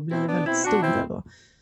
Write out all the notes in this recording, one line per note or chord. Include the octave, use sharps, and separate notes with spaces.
B2 C4 E4
B2 B3 D4
B2 C4 E4
B2 D4 F#4
B2 C4 E4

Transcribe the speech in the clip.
blir ju väldigt stora då.